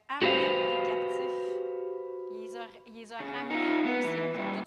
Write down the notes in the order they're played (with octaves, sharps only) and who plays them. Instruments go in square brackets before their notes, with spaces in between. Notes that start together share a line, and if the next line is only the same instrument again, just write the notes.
[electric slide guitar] F#4 G4 B4 C5 F5
[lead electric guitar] C#3
D#4 F4
B3
E3
A#2 G3